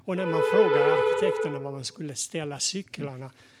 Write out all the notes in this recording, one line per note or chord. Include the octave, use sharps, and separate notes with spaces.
G#4 A4 B4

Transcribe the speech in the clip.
Och när man frågar arkitekterna var man skulle ställa cyklarna,